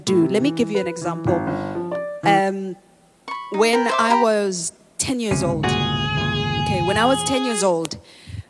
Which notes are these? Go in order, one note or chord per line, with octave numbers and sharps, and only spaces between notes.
A2
C3
E3
B4
E3
G#1
G1
F3
D5
E3
B5 C#6
D#4
A#4 G5 B5
C5 E5 D6
G4 A#5 B5
G1 C#2 A2 C3 C#4
C2 A#2 F#4 G#4
E2 A#2